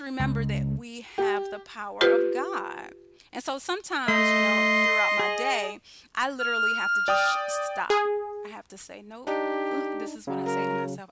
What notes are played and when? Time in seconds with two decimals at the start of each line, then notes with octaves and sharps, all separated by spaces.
0.19 C#2
1.18 G4
2.01 F4 G4 B4 C5
4.08 A3 D#5 C6
5.19 G#4
6.39 F6
7.08 D5 G5 D#6
7.90 G#4
9.27 D4 D#4 G4
10.27 C#3 F#3
10.46 A#4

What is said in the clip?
remember that we have the power of God. And so sometimes, you know, throughout my day, I literally have to just stop. I have to say, nope. This is what I say to myself.